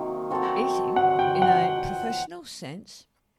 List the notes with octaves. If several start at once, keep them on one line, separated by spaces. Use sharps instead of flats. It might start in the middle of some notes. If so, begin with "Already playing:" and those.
Already playing: C3 D#3 F#3 A#3
F#3 C4 F#4 A4
F#5
G5
F#5